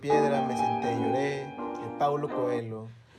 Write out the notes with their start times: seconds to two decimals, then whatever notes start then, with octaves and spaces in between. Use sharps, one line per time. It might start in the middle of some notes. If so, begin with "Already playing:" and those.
0.10 A#3 D#4 G4 B4 D#5 G#5
0.34 G5
0.59 G#5
0.83 A#3 C#4 F#4 B4 G5
1.57 B3 D4 F4 A#4
2.30 B3 D4 G4 C5 D#5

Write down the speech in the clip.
Piedra, me senté lloré, de Paulo Coelho,